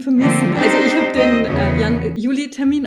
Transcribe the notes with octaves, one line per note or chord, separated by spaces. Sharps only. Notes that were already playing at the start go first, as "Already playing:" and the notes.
D3 F3 A3 A#3 C4
C4 D4 D#4 G4 C5
D2 D#3 C4 D#5
E2 C#3 B3 C#4